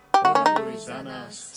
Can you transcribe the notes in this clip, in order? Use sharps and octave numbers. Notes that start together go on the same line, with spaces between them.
G4
F#4
C#4
D#4
A3